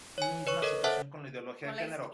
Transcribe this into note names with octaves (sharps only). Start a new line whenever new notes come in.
C#5 G#5
B4 C#5 C#6
A4 A#4 C#5 D#5
A4 C5 E5 F#5 A5 F#6